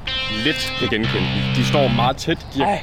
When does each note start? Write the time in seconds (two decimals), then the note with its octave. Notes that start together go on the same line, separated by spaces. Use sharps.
0.08 C4
1.04 C2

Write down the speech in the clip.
let kan genkende den. De står meget tæt, de Ej.